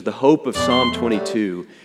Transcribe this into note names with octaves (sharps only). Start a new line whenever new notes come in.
F2 B2 G#3 D5
C6
A3
F#3 G3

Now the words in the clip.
the hope of Psalm 22